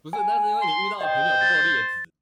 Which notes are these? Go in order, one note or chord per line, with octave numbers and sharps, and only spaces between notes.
G#5
C6
C5 D#5 G5
A6